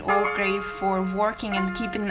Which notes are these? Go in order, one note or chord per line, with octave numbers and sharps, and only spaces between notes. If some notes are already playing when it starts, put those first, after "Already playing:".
G#4 D5 F5 C6
F5 C6 C#6
F4 F5